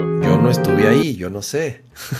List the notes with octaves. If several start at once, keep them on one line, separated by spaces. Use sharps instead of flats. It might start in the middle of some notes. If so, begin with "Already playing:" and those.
Already playing: E3 C#4 F#4 G#4
D3 F3 A#3 D#4
G4
G4
G#4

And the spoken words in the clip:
Yo no estuve ahí, yo no sé.